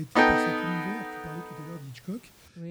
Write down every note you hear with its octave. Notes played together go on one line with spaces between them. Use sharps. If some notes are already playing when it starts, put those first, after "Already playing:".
B3 D#4 A4 G5